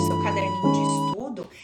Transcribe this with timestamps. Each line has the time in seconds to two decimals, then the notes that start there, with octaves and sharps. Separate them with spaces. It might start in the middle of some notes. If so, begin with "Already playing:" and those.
Already playing: G2 E3 A3 D4 F4 B5
0.63 D#3 G#3 C#4